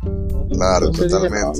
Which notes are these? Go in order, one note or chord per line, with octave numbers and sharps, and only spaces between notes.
E2 G2 G3
C#2 G2 G3 C#4
E3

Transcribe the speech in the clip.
Claro, totalmente.